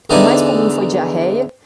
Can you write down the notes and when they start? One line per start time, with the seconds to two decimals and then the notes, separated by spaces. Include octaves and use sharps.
0.10 E2 D3 E3 D#4 D5 G#5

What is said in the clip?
O mais comum foi diarreia,